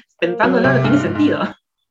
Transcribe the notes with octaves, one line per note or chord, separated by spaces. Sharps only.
A#3
F#3
C3
G2
G#2
G#2